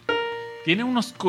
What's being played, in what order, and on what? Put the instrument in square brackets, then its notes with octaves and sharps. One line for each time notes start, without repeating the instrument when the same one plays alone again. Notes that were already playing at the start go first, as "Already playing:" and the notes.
[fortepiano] A#4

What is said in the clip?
tiene unos